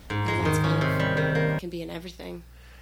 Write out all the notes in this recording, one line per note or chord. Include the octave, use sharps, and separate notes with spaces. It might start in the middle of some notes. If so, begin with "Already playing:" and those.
G#2
G#3
D#3
C#4
C3
G3
D#3
A#3